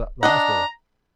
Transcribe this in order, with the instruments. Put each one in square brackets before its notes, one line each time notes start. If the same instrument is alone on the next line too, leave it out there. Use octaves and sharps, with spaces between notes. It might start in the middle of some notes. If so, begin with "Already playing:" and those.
[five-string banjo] D4 D#5 F#5 [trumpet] A#5